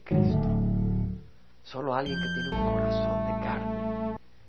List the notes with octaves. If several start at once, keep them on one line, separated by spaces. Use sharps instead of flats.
D#1 G#2 D#3 F#3
D1 A3
F2 G6
A1 G3 A3